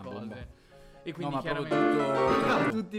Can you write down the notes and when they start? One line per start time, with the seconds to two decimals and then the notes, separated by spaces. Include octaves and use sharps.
1.71 A3 D4 F4
1.99 E5
2.15 G4 A#4 C#6
2.28 A3 C4 C#4 D#6
2.42 C#4
2.56 C#3 D4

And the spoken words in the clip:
cose. Bomba. E quindi no, ma proprio tutto, tutto ah, tutti